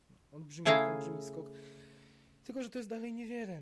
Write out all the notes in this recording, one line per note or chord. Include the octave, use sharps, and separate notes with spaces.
C#3 A3 E4 G#4 F5 A#5